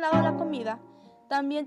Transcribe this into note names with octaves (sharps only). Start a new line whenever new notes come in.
A#2 G3 C#4 E4